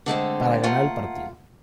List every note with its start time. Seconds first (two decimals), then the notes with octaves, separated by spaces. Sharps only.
0.06 D3 G#3 A3 C4
0.63 A3 A#3 F4 F#5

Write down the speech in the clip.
para ganar el partido.